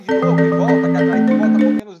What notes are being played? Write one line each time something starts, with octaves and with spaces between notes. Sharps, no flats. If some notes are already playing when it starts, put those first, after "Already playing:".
C4 A4 D5
E3
C4 A4 D5
E3
C4 A4 D5
E3
C4 A4 D5
A3
D4 C5
A3
D4 C5